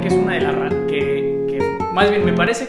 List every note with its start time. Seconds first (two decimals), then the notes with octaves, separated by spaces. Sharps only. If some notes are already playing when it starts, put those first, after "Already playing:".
Already playing: C#3 F3 A#3
0.10 F#4
0.41 G4
0.71 G#4
1.01 G#4
1.60 A#4
1.80 A4
2.01 G#4
2.20 C3 F3 A3